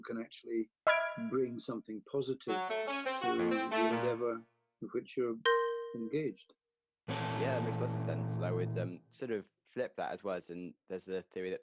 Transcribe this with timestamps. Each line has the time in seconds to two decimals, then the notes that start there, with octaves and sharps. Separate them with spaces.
0.87 D#5 E5 B5 F6 G#6 D7
2.48 F#3
2.70 A3
2.87 C#4
3.06 C4
3.22 F#4
3.39 F2
3.51 C4
3.72 A3
3.90 A#2
5.45 A#4 C6 G6 A#6
7.08 A#2 E3 A3 C4 C#5 A5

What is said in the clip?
can actually bring something positive to the endeavor in which you're engaged. Yeah, that makes lots of sense. I would um, sort of flip that as well as, and there's the theory that